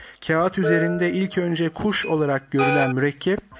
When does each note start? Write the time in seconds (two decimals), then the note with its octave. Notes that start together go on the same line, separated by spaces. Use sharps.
0.63 A4 D#5 F#6
2.03 D#7
2.59 B4 G5 G#5 D#6